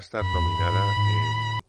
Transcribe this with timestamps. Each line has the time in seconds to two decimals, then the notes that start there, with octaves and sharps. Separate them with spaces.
0.21 F#2 B5
0.33 E2
0.47 F#2
0.59 F#2
0.71 G#2
0.96 G#2
1.21 A2